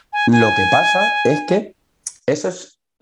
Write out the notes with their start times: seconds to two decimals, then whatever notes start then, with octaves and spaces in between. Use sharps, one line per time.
0.13 G#5
0.32 G#5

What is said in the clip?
Lo que pasa es que eso es